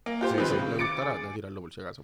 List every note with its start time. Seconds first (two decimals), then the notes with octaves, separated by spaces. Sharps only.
0.06 A#3
0.21 F4 G4 C5
0.38 D#3 F3 C4 B4
0.59 C#3
0.79 D6 A6 C#7 D7
1.02 G#4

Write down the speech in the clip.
Sí, Eso sí. le gustará de tirarlo por si acaso.